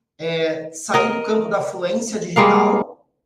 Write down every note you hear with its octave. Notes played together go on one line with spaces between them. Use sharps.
A#4 D#5
G3 G#3 A#3 F5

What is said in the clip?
é, sair do campo da fluência digital